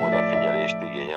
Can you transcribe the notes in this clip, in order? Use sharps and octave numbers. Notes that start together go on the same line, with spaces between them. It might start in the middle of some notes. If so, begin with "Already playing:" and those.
Already playing: A2 F3 E5
D5
E5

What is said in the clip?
odafigyelést igénye,